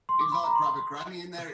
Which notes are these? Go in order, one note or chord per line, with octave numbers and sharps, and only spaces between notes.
C6
D6
B5
A#5
C6